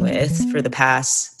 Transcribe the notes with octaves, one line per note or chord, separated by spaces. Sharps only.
F#3
C4
C#3
E3
B3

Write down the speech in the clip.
with for the past